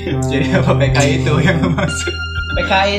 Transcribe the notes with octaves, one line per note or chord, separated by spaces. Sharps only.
C3
F6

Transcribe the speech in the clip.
Jadi apa PKI itu yang lu maksud? PKI